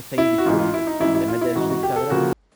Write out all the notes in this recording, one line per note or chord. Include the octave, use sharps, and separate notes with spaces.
E4
F#4
A1 G#2 E3 F4
F4
E4
D#4
A1 G#2 E3 E4
E4
F4
E4
A1 G#2 E3 F#4
F#4
G4
A4
C#3 F3 A#3 F#4